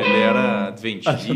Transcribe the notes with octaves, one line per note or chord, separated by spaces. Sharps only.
G#3 B4 C5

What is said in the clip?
Ele era adventista,